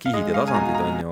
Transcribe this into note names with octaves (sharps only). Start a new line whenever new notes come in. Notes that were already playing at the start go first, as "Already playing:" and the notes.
F5
G#3 D#5
F5
G#5
B2 A#5
A#5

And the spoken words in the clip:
kihid ja tasandid, on ju,